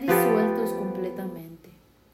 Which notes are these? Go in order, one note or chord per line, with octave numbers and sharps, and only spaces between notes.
F3 B3 G4 A4